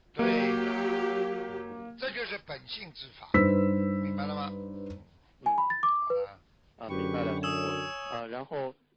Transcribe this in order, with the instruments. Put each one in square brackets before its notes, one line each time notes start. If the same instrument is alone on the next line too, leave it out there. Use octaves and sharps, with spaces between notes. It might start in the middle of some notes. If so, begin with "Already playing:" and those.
[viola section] F#3 G4 [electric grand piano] A#3
[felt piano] G2 D#4 B4 C5 E6 B6
[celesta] G#5
B5
A6
D6
B4
[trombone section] F#2 D3 [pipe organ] G4 B4 C#6
[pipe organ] C#5 G#5 [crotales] D#6 E6 E7